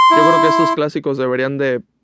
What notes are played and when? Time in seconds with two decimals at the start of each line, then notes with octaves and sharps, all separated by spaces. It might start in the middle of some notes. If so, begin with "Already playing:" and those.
Already playing: C6
0.11 E4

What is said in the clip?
Yo creo que estos clásicos deberían de